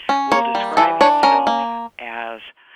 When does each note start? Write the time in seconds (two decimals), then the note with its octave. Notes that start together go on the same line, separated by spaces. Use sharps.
0.09 C#4
0.32 A#3 C#5
0.55 G3
0.77 E3 A4
1.01 D4 C#5
1.23 C#4 A#4
1.47 A#3